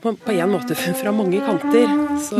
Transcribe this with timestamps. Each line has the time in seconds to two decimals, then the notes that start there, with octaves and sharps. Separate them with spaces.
0.23 B3
0.80 C4
1.35 C#4
1.64 D4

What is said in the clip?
på, på en måte fra mange kanter. Så...